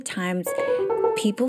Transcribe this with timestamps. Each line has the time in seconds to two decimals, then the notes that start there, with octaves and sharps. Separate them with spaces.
0.46 C#5
0.58 C#5
0.68 B4
0.79 G4
0.90 A4
0.97 G4
1.04 A4